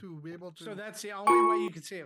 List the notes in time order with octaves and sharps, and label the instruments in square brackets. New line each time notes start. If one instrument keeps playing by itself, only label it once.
[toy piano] F4 G#5 [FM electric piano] C#6